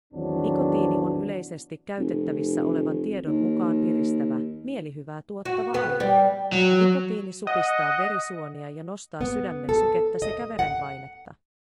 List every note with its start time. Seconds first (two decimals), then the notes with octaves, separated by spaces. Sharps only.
0.13 A1 E2 D#3 F#3 C4 D4
1.99 F1
3.26 D#2
5.45 F#4
5.74 B3
6.00 G3
6.52 F#3
7.47 D#5 F#5
9.21 B3
9.69 A4
10.22 D#5
10.59 F#5